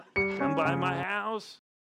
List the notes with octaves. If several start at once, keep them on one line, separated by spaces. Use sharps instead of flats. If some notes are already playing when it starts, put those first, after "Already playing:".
G3 C#7
C#4
C#3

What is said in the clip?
come by my house,